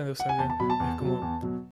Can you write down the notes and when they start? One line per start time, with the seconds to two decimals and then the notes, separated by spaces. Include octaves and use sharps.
0.20 F#5
0.29 G#5
0.39 E2 A5
0.50 A5
0.60 B2 F#3 B5
0.70 A5
0.80 E2
1.00 B2 F#3
1.22 E2
1.42 B2 F#3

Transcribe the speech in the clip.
O sea que es como.